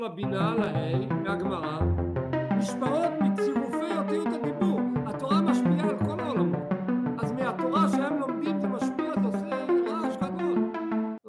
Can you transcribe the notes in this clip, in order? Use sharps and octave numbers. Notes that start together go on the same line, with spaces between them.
C3
E3
G#3
C3
C3
E3
F2
C3
D#3
F2
F2
C3
D#4
G3
B3
D3
D#4
G3
G#4
A#3
D#4
G3
G#4
A#3
D3
G3
B3
D3
D3
G3
B3
F3
G#3
G#2
B3
F3
D3
F#3
B3
D3
D3
F#3
E4
G3
C4
D#3
E4
G3
G3
C4
D#4
G3
G3
C4
F4
A3
C4
F#3
F4
A3
E4
A3